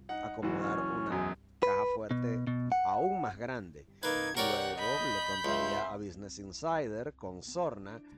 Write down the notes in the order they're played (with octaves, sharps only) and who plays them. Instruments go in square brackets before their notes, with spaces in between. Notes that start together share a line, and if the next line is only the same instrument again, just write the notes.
[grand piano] D#4 F#5
F#1 E3 F#4
[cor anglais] C#4
[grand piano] E1 F#2 [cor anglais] G#3
[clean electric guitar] B4
B2
B2
F#5
[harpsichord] A#3 B4 [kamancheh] D#4 [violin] G#6
[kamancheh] G4 [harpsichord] A#4 C#5 D5 [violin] F#5
[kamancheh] D#5 [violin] B5 G6
[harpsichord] C#2 [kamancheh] E5 C6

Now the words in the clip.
acomodar una caja fuerte aún más grande. Y luego le contaría a Business Insider con Sorna